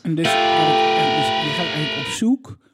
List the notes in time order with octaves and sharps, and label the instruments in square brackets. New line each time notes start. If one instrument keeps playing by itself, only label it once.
[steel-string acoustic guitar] A3 F4 G4 [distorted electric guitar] A#4 B4 [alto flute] G5